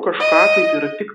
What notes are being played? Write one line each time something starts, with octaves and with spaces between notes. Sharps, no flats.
D#5